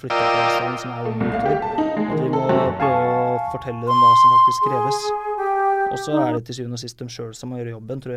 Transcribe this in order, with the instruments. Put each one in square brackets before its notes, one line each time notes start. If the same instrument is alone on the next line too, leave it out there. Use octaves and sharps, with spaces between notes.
[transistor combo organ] F4 A#4 D5 D#5 G5 E6
[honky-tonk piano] A3
C2
F5
G4
A5
D#4
G#3
D#3
A4
F#2
[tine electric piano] F5 G#5 A5 C#6
[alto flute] C6
G#4
G4
D#4